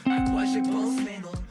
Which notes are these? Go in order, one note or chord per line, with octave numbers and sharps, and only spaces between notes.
C4 F#5